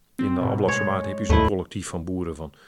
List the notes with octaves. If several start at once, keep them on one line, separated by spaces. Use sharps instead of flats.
C4
G#2 B2
G#3 C#5
D#2 G#2 A3 E4 D#5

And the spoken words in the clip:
In de Alblasserwaard heb je zo'n collectief van boeren van